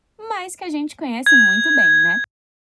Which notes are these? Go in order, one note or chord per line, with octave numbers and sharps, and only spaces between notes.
G#6